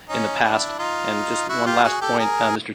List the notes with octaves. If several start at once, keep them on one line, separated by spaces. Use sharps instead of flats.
C#4 D#4
D4 E4
D#4 F4
E4 F#4
F4 G4
F#4 G#4
G4 A4
G#4 A#4